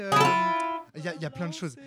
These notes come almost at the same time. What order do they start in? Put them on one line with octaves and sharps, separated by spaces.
G#4 E4 A4 F4